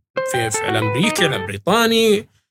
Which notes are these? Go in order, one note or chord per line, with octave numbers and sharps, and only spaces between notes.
C5
G5
A4
F#4
B4
D#4
G4
A4